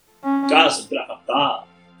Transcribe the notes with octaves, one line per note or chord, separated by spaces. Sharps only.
C#4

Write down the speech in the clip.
Casa em Gravatar,